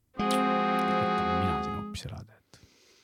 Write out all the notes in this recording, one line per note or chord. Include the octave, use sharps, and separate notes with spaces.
F3 G#3 C4 F#4 G#4